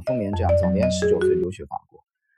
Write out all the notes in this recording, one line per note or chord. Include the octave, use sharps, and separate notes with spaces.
D#5
F2
D5
F#3
D#5
G#4
F#4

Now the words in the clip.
丰年这样，早年十九岁留学法国